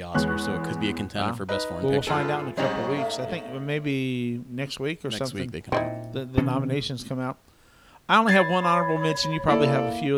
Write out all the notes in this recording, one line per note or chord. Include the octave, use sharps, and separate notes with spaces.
E2 G#3 B3 C#5 C#6 F#6
D#4 B4
G2 B3 F4 G#4 A4
G#2 F#3 C4 D#4 C#5
A3
A#2 C4 D#4 E4
B2 D#3 C#4
C#5 B5 G#6 A6 C7
A#3 E4 A4 D5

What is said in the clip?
Oscars, so it could be a contender Wow. for best foreign Well, we'll find out in a couple weeks. I think maybe next week or Next something. week they come out. the, the nominations come out. I only have one honorable mention. You probably have a few